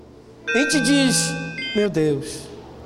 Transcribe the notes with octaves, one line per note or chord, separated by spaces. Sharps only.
A#4 G6 D#7 E7
E3
C7 G7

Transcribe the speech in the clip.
a gente diz: Meu Deus,